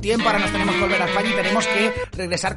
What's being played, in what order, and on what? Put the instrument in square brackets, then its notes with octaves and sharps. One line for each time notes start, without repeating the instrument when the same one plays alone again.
[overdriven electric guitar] F3 [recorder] D4
[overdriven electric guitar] G#3
[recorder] D#4
[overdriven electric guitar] F#3
[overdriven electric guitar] F#3 [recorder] F4
[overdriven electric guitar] G3
[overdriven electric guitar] G#3 [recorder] B4
[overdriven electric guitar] F#3
G3
G#3
A3